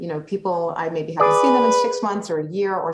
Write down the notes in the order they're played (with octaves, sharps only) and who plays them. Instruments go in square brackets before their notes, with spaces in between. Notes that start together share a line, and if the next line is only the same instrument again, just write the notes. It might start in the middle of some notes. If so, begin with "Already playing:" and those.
[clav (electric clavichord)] G#4 D5 [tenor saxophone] B4